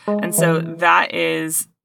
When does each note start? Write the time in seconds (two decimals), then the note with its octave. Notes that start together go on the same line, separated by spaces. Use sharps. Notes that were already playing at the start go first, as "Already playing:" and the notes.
0.08 G#3
0.38 E3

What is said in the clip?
And so that is